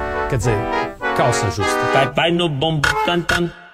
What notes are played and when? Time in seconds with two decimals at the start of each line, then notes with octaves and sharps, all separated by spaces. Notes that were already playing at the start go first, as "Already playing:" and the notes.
Already playing: A3 D4 F#4
0.13 A4 B4
0.43 G3 B3 E4 G4 G#4 A#4
0.72 G#4 A#4
1.01 A#3 C#4 F#4 A4 B4
1.30 G#4 A#4
1.60 B3 D#4 G4 G#4
1.90 G#4